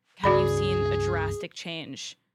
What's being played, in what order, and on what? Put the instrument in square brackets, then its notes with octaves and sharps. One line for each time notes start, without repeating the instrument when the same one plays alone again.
[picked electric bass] C#2 G2 C#3 [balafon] F#4 D5 B5 [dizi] G#4